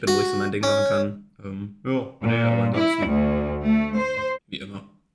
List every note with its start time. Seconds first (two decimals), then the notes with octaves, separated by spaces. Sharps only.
0.07 F#4
0.63 C#4
2.22 A#2
2.76 E4
3.06 D2
3.63 A3
3.98 C5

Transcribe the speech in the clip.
bin, wo ich so mein Ding machen kann. Ähm, ja, nee, aber ansonsten wie immer.